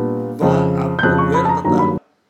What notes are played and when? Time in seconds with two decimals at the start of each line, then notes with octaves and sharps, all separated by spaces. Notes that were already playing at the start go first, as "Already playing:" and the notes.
Already playing: A#2 G3 B3 D4
0.42 F2 C#3 F3
0.99 G6
1.03 F2 C#3 F3 F#6
1.18 C#6
1.34 B5
1.45 A5
1.49 A#5
1.64 G2 D#3 F#3 A#3 A#5
1.78 B5